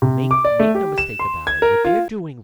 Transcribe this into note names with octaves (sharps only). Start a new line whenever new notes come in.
C3
D6
D5
A3
G4
E7
C6
G#6
A#4
F4